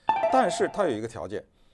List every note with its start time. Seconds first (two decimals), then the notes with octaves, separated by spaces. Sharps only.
0.09 A5
0.16 G5
0.23 E5
0.30 F5